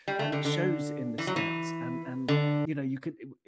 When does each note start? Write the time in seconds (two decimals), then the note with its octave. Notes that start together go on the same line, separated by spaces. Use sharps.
0.08 G3
0.19 A3
0.32 D3
0.45 D3
1.18 E3
1.27 F#3
1.36 E3
2.28 D3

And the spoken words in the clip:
and it shows in the stats. And and you know, you could